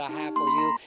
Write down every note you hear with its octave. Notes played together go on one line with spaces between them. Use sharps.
D#4 G4
A#3 C6
B5
A#5